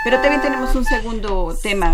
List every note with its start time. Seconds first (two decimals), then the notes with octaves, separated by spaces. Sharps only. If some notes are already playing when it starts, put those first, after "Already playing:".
Already playing: A5
0.10 C4 G4
0.86 A5